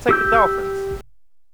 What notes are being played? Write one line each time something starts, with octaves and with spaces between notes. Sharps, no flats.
G4 E6 G6